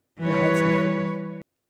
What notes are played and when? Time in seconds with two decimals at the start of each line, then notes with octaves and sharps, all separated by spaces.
0.22 E3 G3 B4 C#5